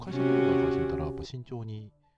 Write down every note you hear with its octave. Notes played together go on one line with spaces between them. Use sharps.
C3 C#4 F#4